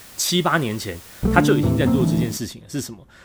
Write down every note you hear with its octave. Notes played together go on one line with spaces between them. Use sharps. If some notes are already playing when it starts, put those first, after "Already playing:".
B1 G3 A3
D3
D#2 A2 C3 E3
F#2 B2 A#3 C4
D#1 D2 E3